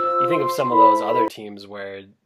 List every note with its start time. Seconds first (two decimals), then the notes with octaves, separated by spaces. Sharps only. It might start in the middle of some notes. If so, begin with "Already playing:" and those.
Already playing: F4 C5 E6
0.31 C6
0.70 E4 A4 C5 B5